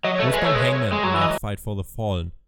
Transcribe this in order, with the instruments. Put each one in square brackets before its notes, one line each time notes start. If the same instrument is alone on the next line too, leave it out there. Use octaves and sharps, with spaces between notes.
[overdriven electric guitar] F#3 [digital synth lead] D#5
[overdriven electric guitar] A3 [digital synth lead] C#5
[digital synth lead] B4
[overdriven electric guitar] G#3
[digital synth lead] C#5
[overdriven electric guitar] A3
[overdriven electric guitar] G#3 [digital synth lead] B4
[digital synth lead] C#5
[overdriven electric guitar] G#3
F#3
E3
[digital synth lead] D#5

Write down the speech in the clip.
wo es beim Hangman nach Fight for the Fallen